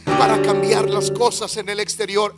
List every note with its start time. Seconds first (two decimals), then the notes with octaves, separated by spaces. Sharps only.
0.07 D3 F#3 G3 C#4 G4